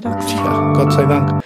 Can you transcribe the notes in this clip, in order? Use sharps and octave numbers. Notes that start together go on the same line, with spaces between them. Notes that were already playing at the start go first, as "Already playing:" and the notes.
G2
C#6
D3 A3 D6
G2 E6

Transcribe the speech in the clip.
DAX. Ja, Gott sei Dank.